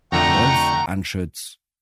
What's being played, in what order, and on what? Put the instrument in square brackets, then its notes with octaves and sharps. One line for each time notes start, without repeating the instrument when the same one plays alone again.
[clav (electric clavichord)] F2 D3 [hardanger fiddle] A3 A#5 [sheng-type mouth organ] F#5 G5 C#6